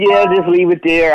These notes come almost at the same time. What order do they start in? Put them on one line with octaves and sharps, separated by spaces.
B5 F5 E6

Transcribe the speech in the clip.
Yeah, just leave it there.